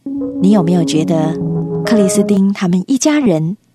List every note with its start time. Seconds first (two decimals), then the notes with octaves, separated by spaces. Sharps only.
0.06 C#4
0.21 B4
0.35 C#4
0.50 G#4
0.66 C#4
0.81 C#4
0.96 F#3
1.11 C#4
1.25 G#4
1.41 E3
1.56 G#4
1.70 G#4
1.85 D#5
2.00 D#5
2.15 G#3